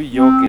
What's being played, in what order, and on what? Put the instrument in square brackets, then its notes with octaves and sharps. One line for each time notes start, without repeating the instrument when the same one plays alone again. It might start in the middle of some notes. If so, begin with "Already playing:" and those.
[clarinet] C4